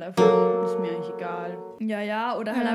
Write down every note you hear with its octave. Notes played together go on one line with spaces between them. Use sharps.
F#3 A#3 A4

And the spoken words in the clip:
davon ist mir eigentlich egal. ja, ja, oder halt Ja.